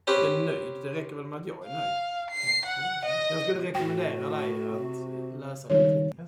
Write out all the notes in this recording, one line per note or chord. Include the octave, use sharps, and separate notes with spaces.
C4 C#4 G4 B4
F5
C7
F#5
D#5
A2 F#4 G5
C3
C#2 D#3 G3 C#5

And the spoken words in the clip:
Jag är nöjd. Det räcker väl med att jag är nöjd. Men du ska, du ska Jag skulle rekommendera dig att läsa den tidningen.